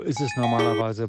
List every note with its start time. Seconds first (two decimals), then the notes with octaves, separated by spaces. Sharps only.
0.17 G#5
0.28 A6 D#7
0.43 F5 F#5 G#5
0.59 E4 G#4 D6 C#7 G7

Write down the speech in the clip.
ist es normalerweise